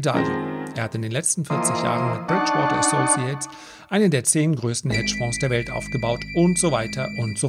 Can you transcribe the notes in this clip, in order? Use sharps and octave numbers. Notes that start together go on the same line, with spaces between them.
F#2 D#3 F3 G#3 C4 A#6
E3 F3 A#3 C5 D#5
D4 D#4 F#5 A5 C#6
G#1 B6 D7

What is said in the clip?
Dalio. Er hat in den letzten 40 Jahren mit Bridgewater Associates einen der zehn größten Hedgefonds der Welt aufgebaut und so weiter und so